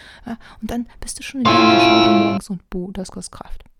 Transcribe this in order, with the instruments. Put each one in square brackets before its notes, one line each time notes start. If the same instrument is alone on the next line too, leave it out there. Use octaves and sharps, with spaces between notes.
[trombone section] A2 [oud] C#4 E4 F4 [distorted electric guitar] F5 G#5 [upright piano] C6